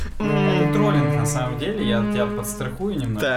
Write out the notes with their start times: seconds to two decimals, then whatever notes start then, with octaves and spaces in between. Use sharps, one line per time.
0.23 D3
1.77 G#3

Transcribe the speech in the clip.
м, Это троллинг на самом деле, я тебя подстрахую немножко.